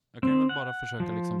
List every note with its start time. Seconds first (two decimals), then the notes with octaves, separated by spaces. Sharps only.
0.23 C4
0.49 F#5
1.00 F3